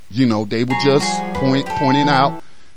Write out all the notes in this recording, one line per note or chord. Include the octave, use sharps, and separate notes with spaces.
F3 G3 G#4 C#5 A#5
F#4 G#4
B4
G4 A4
E3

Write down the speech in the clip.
You know, they were just point, pointing out